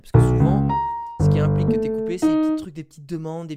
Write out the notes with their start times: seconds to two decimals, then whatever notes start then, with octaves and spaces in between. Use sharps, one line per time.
0.14 B1
0.40 C#2
0.69 A#5
1.20 G1
1.67 A3
2.22 D#4